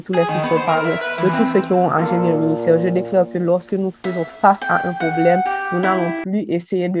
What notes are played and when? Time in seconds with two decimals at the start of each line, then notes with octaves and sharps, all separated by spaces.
0.15 G#4
0.29 D#3
0.44 B3
0.57 C5
0.68 A#4
0.85 E5
1.01 B4
1.18 E3
1.33 C4
1.98 A#2 A#3 F4 A4
4.04 E5
4.62 G5
5.00 F#5
5.45 G4
5.83 E4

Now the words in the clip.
tous les futurs parents, de tous ceux qui auront à gérer un ministère. Je déclare que lorsque nous faisons face à un problème, nous n'allons plus essayer de